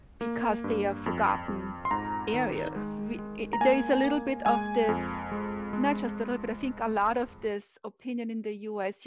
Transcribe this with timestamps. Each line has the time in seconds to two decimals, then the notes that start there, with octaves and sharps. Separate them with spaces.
0.21 A#3
0.64 G2
1.06 F2
1.48 F2
1.85 C6
1.91 G#2 A#5
2.34 D#3
2.76 G#3
3.19 G#3
3.53 A#5
3.61 A#3 G#5
4.04 A#3
4.46 G#3 G#5
4.89 F2
5.31 G#3
5.73 G#3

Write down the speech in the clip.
because they are forgotten areas. We, it, there is a little bit of this, not just a little bit, I think a lot of this opinion in the US,